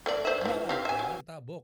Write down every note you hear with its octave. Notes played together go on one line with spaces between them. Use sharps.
A3 A#3 D5
C5 E5
E3 F3
C4 G4 F5
E5 G#5
F#3